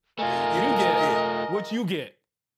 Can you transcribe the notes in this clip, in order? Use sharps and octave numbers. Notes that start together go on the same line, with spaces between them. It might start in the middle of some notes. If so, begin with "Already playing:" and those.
A3 F4 A#4 D#5 G#5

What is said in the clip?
Yeah, you get you what get you get. what you get.